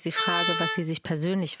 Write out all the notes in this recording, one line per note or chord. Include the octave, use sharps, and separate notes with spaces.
A4